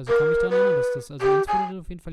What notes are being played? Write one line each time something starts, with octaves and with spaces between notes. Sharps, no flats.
A#4
B4
G4
G#5